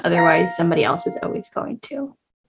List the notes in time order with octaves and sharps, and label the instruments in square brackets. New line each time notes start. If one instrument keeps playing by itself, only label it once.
[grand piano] F5 A#5 A#6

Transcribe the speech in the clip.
Otherwise, somebody else is always going to.